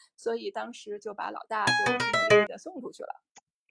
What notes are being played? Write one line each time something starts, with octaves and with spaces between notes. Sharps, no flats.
G#5
B3
A#4
E5
G#3